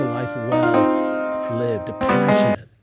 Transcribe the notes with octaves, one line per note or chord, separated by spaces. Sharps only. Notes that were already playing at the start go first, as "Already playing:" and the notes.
Already playing: D4 F4
D#4
F4
C4 D#4
C4
G3 B3
G#3